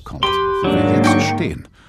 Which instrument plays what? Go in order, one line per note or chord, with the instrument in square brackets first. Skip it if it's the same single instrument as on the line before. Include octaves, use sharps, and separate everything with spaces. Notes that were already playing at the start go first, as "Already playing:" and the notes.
[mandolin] G4 B4 [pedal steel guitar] C6
[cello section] G#2 D#3 A#3 [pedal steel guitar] F#3 D4
[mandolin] G5 G#5 C#6